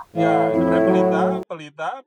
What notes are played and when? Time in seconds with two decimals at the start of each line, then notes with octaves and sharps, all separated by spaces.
0.16 A2 E3 F5
0.53 F2 E4
0.86 F#3